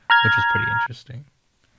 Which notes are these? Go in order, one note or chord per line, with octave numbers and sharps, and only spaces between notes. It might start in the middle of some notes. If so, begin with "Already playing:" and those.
A#5 F6 G#6